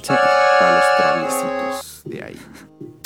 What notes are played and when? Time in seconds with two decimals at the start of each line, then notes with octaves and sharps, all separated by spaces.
0.09 C#5 D5 F#5 G#5 E6 F6
1.21 C4 G#4 C#5